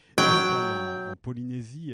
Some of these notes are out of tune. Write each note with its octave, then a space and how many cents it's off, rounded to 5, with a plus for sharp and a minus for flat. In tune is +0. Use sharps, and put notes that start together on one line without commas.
F#3 +0 G5 +0